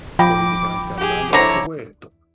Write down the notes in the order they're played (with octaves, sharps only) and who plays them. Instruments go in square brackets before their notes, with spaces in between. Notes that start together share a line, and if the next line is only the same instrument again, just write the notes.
[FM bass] F3 [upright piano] G5 B5 A#6 [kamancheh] D6
[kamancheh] G4 G#4
[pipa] D3 A#5 [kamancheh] E4 C#5 [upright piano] C5 D6